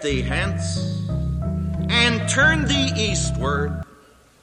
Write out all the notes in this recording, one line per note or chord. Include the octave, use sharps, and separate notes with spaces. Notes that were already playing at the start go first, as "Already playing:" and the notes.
Already playing: D#5
C2 C3 F#3
F#5
F#2 E3 E5
E5
G#2 D#3 F#3 C#5
C#2 C3 E3 D#5
E2 D#3 F#3 E5
E2 D#3 F#3
D#5
G#2 E3 E5
D#5
E5
C#2 C3 D#3 F#3 F#5
F#2 E3 E5
E5
C2 C3 E3 E5
E5
E2 D#3 F#3 E5
F#5